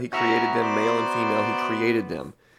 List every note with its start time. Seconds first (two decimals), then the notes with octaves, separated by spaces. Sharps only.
0.13 B3 C#4 E4 F#4 E5 A#5
0.62 C5 D5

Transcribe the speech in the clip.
he created them, male and female, he created them.